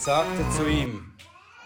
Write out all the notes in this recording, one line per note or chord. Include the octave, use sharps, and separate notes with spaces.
D#6
F#3
B1
D#3
C#2